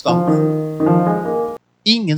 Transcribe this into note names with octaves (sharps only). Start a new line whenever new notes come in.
F3
D#3
D#3
F3
G#3
A#3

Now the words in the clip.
standard. Ingen